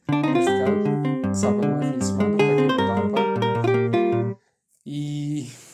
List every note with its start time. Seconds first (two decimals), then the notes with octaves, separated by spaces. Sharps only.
0.09 D3 D4
0.23 C4 D#4
0.35 F4
0.47 G2 G4
0.66 G#3
0.85 D3
1.05 C4
1.24 G2
1.43 G#3
1.63 D3
1.82 C4
2.01 G2
2.20 G#3
2.39 D3 G#4
2.58 C4
2.69 C5
2.78 G2 A#4
2.97 G#3
3.16 G3 A#4
3.36 A#2
3.42 A#4
3.55 A#2
3.64 F4
3.67 G4
3.74 A#3
3.93 G3 F4
4.12 A#2